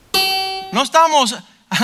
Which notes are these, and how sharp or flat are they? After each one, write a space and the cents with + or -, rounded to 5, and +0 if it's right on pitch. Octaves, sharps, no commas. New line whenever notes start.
G4 -40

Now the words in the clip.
No estamos